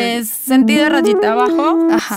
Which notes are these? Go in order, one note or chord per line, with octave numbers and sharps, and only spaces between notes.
C4
A3
D#4
E4
G#4
F#4
G#4
G#4
E4
E4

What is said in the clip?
Es sentido rayita abajo Ajá.